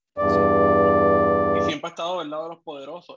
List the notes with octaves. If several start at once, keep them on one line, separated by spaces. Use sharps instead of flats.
E2 G2 D5